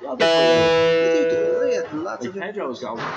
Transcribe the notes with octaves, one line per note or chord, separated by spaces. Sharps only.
B4 E5